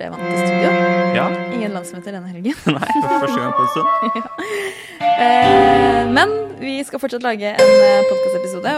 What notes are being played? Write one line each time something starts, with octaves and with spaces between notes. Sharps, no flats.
F3 F#3 C5
A5
C#4
C#5
D6
D5
C#6
E5
D4 F5
G#1 C#3 D4 G4
C5